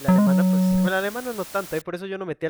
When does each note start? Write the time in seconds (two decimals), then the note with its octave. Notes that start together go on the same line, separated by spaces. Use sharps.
0.08 F#3
0.18 G#3
0.27 F#3